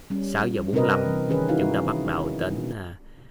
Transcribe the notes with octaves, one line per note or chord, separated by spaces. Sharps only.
G3 C#4
C3 C4 D4 A#4 B4 D#5
E3
D#3 C#4 G#4 B4
D#4 E4 F#4 F5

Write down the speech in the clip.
6 giờ 45 chúng ta bắt đầu đến à,